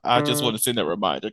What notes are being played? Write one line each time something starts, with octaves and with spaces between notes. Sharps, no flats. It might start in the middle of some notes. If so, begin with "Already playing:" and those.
D3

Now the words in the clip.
I just want to send that reminder.